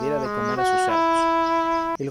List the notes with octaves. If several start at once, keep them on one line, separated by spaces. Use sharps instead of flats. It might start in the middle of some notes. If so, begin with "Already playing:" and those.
Already playing: A3
G#3
F#4
E4